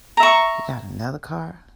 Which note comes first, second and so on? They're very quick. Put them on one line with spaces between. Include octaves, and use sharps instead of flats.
A#5 E5 C#6